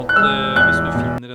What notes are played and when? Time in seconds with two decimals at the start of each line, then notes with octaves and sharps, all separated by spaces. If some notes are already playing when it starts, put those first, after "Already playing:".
Already playing: E2 B2 B3
0.09 F#6
0.16 G#3 E6
0.55 E2 F#6
0.95 B2